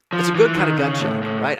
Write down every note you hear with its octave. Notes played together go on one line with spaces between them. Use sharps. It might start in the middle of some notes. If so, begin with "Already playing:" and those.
F3
E3
D#3
C#3
A2
A2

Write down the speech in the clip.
it's a good kind of gut check, right?